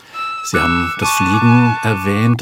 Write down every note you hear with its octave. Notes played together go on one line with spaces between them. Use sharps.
E6
D6 E6 F#6 C#7
A5 C#6 D6 D#7
D6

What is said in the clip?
Sie haben das Fliegen erwähnt.